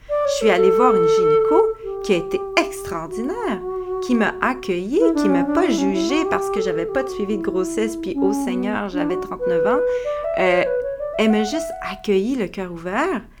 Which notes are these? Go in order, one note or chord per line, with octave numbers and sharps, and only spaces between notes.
D5
C#5
A4
A4
G4
F#4
E4
D4
C#4
D4
E4
C#4
E4
F#4
G4
A4
G4
F#4
E4
C#4
B3
D4
F#4
B4
D5
E5
C#5
B4
C#5
D5
E5
F#5
E5
F#5